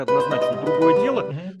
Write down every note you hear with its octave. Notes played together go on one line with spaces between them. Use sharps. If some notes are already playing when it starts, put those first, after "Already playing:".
C2 B4
C5
C2 D#5
D#5
C2
B4
C2
B4
G3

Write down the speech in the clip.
однозначно. Другое дело, угу.